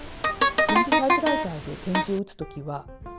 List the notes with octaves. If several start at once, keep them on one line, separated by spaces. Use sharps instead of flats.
D#5
C#5
D#5
D#4
F4
D#4
F4
D#4
D#4